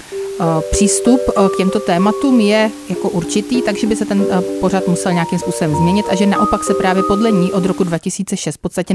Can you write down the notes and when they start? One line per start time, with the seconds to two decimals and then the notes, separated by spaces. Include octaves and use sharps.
0.12 G4
0.43 B4 D5
0.74 G4
1.06 B4 D5
1.36 G4 D6
1.68 C5
1.99 G4 C#6
2.30 C5
2.61 D4
2.93 F4 G#4
3.24 D4
3.54 F4 G#4
3.86 D4
4.18 G4 B4 D5
4.48 D4
4.79 G4 B4 D5
5.11 F4 A#5
5.42 A#4 D5
5.73 F4 A#5
6.05 A#4 D5
6.36 D#4 D#6
6.67 G4 C5
6.98 D#4 D#6
7.29 G4 C5
7.60 D4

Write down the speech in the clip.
Eh, přístup eh, k těmto tématům je jako určitý, takže by se ten eh, pořad musel nějakým způsobem změnit a že naopak se právě podle ní od roku 2006 v podstatě